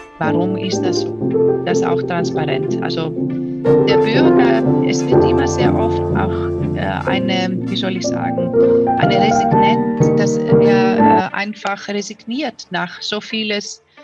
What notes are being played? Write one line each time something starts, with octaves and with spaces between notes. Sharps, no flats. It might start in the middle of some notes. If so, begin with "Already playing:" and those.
A2 A3 D4
A2 A3 D4 G4
F4
G4
C3 F3 A3 G4
A4
G4
C3 F3 A3 A4
A4
G4
C3 F3 A3 G4
G4
G4
C3 F3 A3
D3 F3 C4
D3 F3 C4 A#4
G4
A4
D3 F3 C4 G4
F4
G4
D3 F3 C4
F2 D3 F3 A3 G4
F2 D3 F3 A3
F2 D3 F3 A3
F2 D3 F3 A3
A#2 F3 C4 C5
A#2 F3 C4
A#2 F3 C4 D5
G5
C5
A#2 F3 C4 A#4
C5
A#4
G5
D#3 G3 A#3 F5
G5
F5
G5
D#3 G3 A#3 A5
D#3 G3 A#3
D#3 G3 A#3
A2 A3 D4 A5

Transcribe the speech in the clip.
warum ist das so? Und das auch transparent. Also der Bürger, es wird immer sehr oft auch äh, eine, wie soll ich sagen, eine Resignent, dass er äh, einfach resigniert nach so vieles.